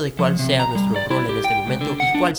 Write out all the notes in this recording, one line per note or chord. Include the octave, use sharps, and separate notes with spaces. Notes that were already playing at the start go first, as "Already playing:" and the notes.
F3
C3
A#5
G3
D5
E4
G4
G5
C#2
D3
F#5
D4